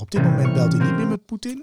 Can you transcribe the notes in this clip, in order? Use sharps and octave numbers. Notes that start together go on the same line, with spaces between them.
A2 C3 E3 G3 A#3 C#4
C#6 F6 C#7
A#3 C4 A#4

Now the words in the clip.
Op dit moment belt hij niet meer met Poetin.